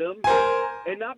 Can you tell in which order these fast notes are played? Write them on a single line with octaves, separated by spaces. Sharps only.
G#5 C5 A#4